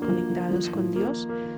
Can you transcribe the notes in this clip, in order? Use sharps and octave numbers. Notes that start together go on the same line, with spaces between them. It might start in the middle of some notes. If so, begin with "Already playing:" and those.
Already playing: D4 F#4
F3
F3
F3
A2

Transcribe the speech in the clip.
conectados con Dios,